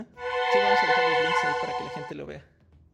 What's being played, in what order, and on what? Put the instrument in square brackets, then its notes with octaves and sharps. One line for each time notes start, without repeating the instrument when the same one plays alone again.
[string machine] B4 F#5 A5 C6